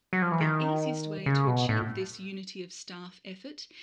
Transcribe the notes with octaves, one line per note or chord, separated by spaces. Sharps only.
F#3
F3
E3
D#3
C#3
B2
A2